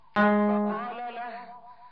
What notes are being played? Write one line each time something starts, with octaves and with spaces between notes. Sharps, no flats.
G#3